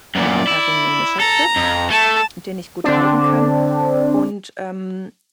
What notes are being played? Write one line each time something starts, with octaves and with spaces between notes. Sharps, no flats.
F#2 A#2 D5
E4
A4 A#5
F2
A3 A5
D3 C4 D4